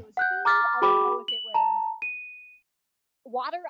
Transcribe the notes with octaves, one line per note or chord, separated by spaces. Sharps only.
F#5 F#6 G6
A#5 D6 F6 A6
F#4 G#4 G5 B5 D6
F#7
A5 A#5
D#7